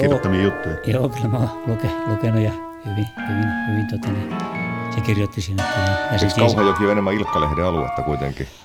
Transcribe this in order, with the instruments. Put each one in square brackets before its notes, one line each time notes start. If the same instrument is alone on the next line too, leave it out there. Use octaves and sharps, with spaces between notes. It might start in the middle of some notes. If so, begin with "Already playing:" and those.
[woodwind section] E2 B2 D3 D#3 F4
[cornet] G#4
E4
[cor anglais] G5
[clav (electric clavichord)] G1 F5 G5 [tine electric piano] A#3 [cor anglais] G#5
[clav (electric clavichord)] A#1 F#2 C3 [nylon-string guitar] D#4 F4 G4
[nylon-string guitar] F3 G3 F#5 [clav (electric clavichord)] G#3 E4 A4 [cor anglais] C#4
[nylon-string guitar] A#2 [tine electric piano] C#7
[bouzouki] D4 D#4 F#4
[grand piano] G#5 A#5 B5 C#6 D6 F#6
A5 A#5 D6
F5 C#6